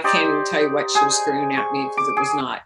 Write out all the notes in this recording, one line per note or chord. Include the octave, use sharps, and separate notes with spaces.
D#4 G4 C5 D5
G#4 G#5
C#6
D6
G#4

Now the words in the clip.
can't even tell you what she was screaming at me because it was not